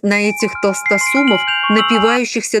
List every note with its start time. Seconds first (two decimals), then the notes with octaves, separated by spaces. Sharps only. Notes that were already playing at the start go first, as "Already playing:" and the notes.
0.24 G#5 D7
0.40 C6
0.55 F6
0.71 G#5
0.86 G#5 C7
1.01 C6
1.07 D7
1.17 F6
1.28 G#5 F#7
1.48 G6 F7
1.64 C#6
1.78 E6 F#7
1.95 G#5